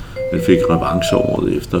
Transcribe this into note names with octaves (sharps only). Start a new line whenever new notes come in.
C5
B4
B4
F#5
E5
D#5